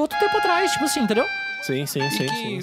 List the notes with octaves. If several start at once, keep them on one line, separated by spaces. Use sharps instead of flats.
F5 G#5
G5
A5